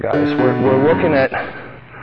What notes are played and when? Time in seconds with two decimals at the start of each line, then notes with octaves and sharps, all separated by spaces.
0.13 D3
0.38 B2
0.65 G#2
0.90 F#2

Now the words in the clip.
guys. We're, we're looking at,